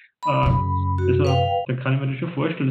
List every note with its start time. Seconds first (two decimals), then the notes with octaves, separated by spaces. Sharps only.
0.23 B5
0.43 F#2 C#3
0.98 F#4
1.25 B4 F5 G5